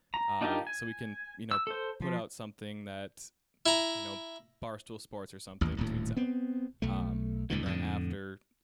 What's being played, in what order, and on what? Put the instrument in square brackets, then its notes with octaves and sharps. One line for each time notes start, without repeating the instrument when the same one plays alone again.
[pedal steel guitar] A#5
D4 D#4 F4 G4 A#4
G#5
E6
A4 C5
F3
[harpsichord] E4 A#5
[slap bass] A1 D#2
D#1 D2 A2
B3 C4
B1 A3
C#2 A#2 D#3
F2 A2 D3